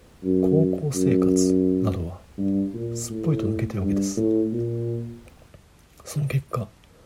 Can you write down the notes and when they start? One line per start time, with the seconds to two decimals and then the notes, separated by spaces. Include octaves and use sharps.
0.23 F#2
0.95 F#2
2.38 G2
2.74 A#2
3.10 A2
3.82 G2
4.17 A2
4.53 A#2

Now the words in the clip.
高校生活などはすっぽりと抜けてるわけです。その結果